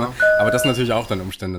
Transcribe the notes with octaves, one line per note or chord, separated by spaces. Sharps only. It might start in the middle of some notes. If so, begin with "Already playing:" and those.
D#5 F#6
F7